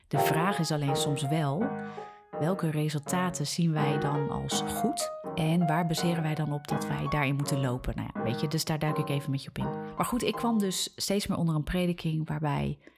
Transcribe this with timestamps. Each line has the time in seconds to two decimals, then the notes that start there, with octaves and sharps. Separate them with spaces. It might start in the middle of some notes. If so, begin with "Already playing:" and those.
0.14 F2 C3 D#3 F4
0.51 G#4
0.87 F2 D#3 A#4
1.24 F5
1.61 G#2 D#3 F#5
1.97 G#4
2.33 F2 D#3
3.06 F#2 C#3
3.78 G#2 D#3 G#4
3.92 F#4
4.04 G#4
4.15 A#4
4.51 G#2 D#3 F#5
4.76 F5
5.00 D#5
5.24 F#2 D#3
5.61 F5
5.97 F#2 D#3 F#5
6.70 G#2 D#3 G#5
7.06 C#6
7.43 F#2 C#3
8.15 G#2 D#3
8.88 F#2 D#3 C6
9.60 G#2 D#3 A#5
9.97 C6
10.33 D#3 C6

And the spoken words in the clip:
De vraag is alleen soms wel, welke resultaten zien wij dan als goed? En waar baseren wij dan op dat wij daarin moeten lopen? Nou ja, weet je, dus daar duik ik even met je op in. Maar goed, ik kwam dus steeds meer onder een prediking waarbij,